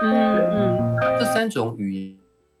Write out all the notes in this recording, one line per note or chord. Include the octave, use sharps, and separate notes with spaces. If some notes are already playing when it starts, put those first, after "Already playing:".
Already playing: D#5 G5
C4
F3
A#2
A#2
C4 D#5 G5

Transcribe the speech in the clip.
嗯嗯，这三种语